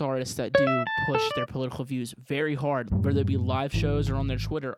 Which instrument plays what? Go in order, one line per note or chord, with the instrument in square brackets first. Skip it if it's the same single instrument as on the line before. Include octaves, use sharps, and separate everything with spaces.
[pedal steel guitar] C#5
E5
A5
A4
D5
[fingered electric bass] F#2 A2 G3
G#1 E3